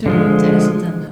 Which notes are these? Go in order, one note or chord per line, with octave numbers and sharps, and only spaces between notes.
D3 F3 G#3